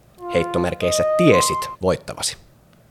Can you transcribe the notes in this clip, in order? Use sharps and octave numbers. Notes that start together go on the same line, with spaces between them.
F4
D#5
C6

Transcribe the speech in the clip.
heittomerkeissä tiesit voittavasi?